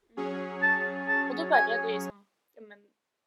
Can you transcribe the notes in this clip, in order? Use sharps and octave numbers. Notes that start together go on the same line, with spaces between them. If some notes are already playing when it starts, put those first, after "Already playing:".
F#3 C#4 G#4 C#5
A5
A5
G#5